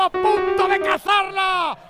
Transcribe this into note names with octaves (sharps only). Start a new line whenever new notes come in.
F#4
G4
F#4
G4
F#4
G4
D#4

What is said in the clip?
a punto de cazarla.